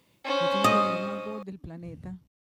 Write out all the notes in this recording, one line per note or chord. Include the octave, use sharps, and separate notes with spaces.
C#4 C5
D#5